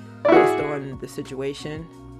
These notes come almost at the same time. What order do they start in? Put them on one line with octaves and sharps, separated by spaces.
D5 E4 F#4 G#4